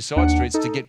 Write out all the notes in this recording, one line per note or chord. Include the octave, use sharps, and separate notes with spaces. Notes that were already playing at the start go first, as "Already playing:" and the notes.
D#2 D4 F#5 C#7
D#4 A4